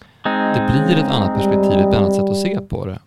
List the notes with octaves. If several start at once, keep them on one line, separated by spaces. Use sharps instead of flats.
G#3 C4 D#4
C#3
G3